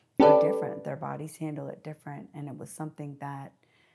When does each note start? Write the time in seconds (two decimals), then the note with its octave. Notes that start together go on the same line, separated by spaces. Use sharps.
0.20 C#4 G4 A4 B4 D5